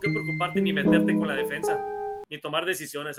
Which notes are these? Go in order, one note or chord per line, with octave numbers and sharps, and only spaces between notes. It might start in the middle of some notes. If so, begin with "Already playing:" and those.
D#3 C7
G3
F3 G#3 D#4 B4
A4
G#4 G5